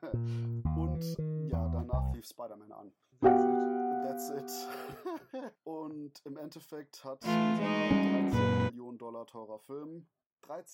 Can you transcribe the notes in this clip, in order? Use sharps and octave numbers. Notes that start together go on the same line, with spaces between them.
A#2
D#2
E3
D#3
E2
C2
B3 F#4 G4 F5 F#5
E3 A3 F4
G#3 D#4
G3 C#4
F#2 A#2 B4